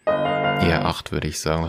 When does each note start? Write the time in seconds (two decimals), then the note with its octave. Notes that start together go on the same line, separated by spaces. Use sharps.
0.07 G1 D#5
0.25 G1 F5
0.43 G1 F5
0.62 G1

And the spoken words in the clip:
Eher 8, würde ich sagen.